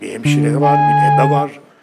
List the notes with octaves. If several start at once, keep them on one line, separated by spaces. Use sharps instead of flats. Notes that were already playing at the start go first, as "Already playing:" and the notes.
D3
G#5